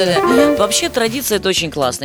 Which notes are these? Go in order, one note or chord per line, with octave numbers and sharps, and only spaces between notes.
G4
F4
A#4
D5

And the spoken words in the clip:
далее. Вообще традиция это очень классно.